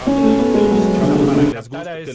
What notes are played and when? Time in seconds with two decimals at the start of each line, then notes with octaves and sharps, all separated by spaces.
0.07 C#4
0.22 A3
0.39 B3
0.54 G#3
0.71 F#3
1.03 D3
1.15 D3
1.19 C#3
1.34 D3